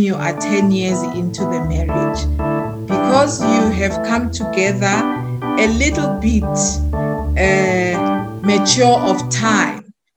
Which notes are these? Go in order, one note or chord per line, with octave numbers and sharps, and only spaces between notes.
D3
A3 D4
A2
E3 B3
A2
E3 B3
D2
D3 A3 E4
D2
D3 A3 E4
A2
E3 G3 D4 G4
A2
E3 G3 D4 G4
E2
E3 A3
E2
E3 A3
B2
B3 D4 G4
B2
B3 D4 G4
D2
D3 G3
D2
D3 G3
D2
D3 A3
D2
D3 A3
A2
G3 D4 G4
A2
G3 D4 G4
B2
B3 D4
B2
B3 D4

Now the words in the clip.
you are 10 years into the marriage because you have come together a little bit uh, mature of time